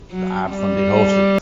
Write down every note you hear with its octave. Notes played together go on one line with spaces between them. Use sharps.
F#3
G3